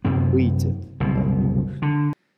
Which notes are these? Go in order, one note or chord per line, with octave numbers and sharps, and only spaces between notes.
F#2 C3 B3
F#1 C2 B2
D3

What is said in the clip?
выйдет, а он не вышел.